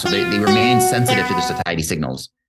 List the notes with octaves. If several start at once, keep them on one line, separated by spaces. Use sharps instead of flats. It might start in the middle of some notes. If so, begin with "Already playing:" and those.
F4
F#4
B3